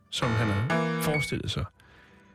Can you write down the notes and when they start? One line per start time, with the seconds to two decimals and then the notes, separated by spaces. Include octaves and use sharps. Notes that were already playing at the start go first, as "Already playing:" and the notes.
0.22 F1
0.70 E3 A#3
1.14 C#7